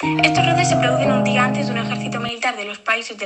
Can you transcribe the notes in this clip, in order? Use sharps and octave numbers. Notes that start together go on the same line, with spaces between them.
D#3 A#5
F5
C3 F#5
F5
C3 E5
D#5
G#3 D5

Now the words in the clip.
Estos roces se producen un día antes de un ejército militar de los países de